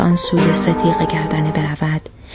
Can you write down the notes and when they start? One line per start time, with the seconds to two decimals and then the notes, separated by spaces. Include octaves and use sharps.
0.10 C5
0.24 B4
0.37 G2 D3 G3 B3 D#4 A#4
0.67 A4
0.82 G#4